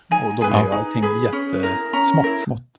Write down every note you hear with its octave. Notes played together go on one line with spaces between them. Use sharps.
D#4 G#5
G#4 B4 G#5
D#4
G#4 B4
C#4
E4 A#4
C#4 A#5
E4 A#4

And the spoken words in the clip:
Och då blir ja. ju allting jättesmått. Smått.